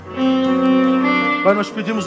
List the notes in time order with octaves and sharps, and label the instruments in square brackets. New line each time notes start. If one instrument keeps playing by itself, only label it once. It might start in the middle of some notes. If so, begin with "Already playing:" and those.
[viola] C4
C4
D4